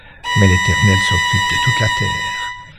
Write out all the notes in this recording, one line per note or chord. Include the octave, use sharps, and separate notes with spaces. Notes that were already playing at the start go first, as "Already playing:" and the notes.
B5 A#6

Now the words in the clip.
mais l'Éternel s'occupe de toute la terre.